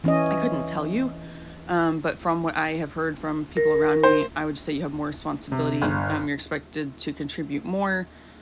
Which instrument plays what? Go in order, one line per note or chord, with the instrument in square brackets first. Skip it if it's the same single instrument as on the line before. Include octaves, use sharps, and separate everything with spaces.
[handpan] E3 C#4 D#5
[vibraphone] A#4
[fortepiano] C5
[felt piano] C3
G1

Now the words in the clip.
I couldn't tell you. Um, but from what I have heard from people around me, I would say you have more responsibility. Um, you're expected to contribute more